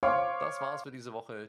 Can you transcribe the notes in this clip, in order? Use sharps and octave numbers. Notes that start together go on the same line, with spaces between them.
C5 C#5 F5 C6 D6